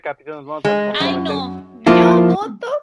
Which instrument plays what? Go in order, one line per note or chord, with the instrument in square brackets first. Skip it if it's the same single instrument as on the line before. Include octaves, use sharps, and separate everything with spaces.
[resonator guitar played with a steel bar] G#3
F#2
[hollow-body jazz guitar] F3 A#3 E4 [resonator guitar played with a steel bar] F4 A5